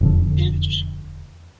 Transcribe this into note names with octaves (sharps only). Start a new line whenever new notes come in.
E1 F2 D3